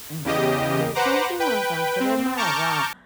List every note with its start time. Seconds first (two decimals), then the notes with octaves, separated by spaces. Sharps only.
0.25 E2 C#3 G4 D#5
0.94 B4 C5 F#5 A#5 D6
1.39 B4 G5
2.00 C4
2.37 A5 A#5 C#6 D6 F6 G6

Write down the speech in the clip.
うん、でチョン・ジヒョンさんそれ前は